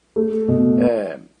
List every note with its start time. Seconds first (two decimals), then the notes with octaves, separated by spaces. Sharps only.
0.16 A3
0.48 B2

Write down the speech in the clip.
É,